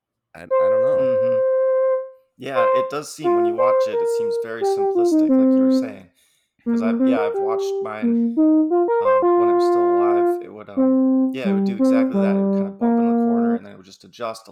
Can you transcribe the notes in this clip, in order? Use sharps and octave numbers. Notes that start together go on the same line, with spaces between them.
C5
C5
F4
C5
A#4
G4
G4
F4
D#4
C4
A#3
A#3
C4
A#4
G4
A#3
D#4
F4
A#4
C5
F4
C4
G3
C4
G3
A#3